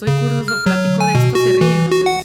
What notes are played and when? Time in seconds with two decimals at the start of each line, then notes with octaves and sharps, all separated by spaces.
0.07 C#3
0.48 F6
0.66 F#3
1.01 G#5
1.15 B2
1.35 F#4
1.61 E3
1.91 F#4
2.06 F#5